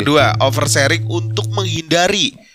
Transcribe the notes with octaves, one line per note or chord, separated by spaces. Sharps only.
A2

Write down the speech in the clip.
kedua, oversharing untuk menghindari